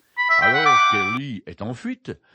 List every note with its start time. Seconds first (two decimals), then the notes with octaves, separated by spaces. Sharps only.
0.18 B5
0.30 E5
0.42 G5
0.54 F#5
0.66 D6